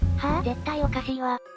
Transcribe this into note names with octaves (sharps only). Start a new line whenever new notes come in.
F2
F2
A2